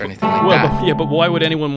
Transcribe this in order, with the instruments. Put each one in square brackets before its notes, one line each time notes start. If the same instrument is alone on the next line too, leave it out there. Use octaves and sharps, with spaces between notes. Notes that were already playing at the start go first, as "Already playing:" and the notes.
[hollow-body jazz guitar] C#2 G3 A5 [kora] A3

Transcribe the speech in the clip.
but- anything like well, that. But, yeah, but why would anyone